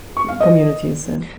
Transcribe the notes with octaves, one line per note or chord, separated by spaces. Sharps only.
C#6
F5
D#5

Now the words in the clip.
Communities.